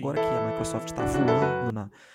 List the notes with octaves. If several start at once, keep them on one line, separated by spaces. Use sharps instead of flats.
E3 E4 A4
E3
E3
E3
E3 D4 F#4
D4 F#4
F#2
E4 A4
F#2 F#4 B4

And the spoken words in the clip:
agora que a Microsoft está voando na,